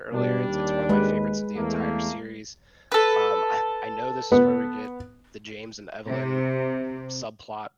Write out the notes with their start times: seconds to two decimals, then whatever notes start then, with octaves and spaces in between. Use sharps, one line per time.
0.12 B2 G3 D4
0.48 D#2
0.89 G#3 B4
1.56 E2 A3 A#3
2.92 A4 B4
4.32 B3
6.08 C3